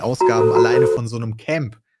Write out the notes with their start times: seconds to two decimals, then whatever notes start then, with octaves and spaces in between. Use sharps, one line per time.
0.21 F#4 A#5
0.38 A4 C5
0.55 F#4 A#5
0.74 A4 C5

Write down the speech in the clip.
Ausgaben alleine von so einem Camp